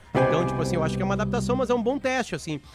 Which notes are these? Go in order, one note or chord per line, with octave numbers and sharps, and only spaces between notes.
C2 B2 B3 G4 C5 G#5